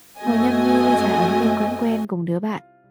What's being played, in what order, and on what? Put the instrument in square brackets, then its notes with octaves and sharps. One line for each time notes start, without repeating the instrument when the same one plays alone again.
[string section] F#2 A3 C4 F#4 D#5 G#5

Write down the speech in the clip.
ngồi nhâm nhi ly trà ấm bên quán quen cùng đứa bạn,